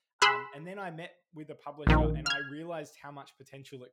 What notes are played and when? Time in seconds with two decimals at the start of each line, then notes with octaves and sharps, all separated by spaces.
0.22 G#4 B5 C6 E6 F#6
1.87 A#1 D#3
2.26 F6 G#6